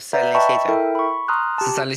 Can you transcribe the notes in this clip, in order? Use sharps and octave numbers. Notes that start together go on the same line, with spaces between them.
B4 D5 E5 F#5 A#5 G6
D#5 E5 G5 A5 B5 C#6
E4 A4 A#4 E5 G5
B5 C#6
A#5 C6 D#6 F6 F#6
G4 A5